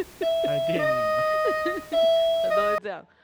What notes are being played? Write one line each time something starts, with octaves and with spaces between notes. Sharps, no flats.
E5
D#5
E5
D#5